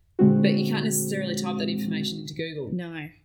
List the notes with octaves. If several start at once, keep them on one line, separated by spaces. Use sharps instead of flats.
A#2 D3 G#3 C4 F#4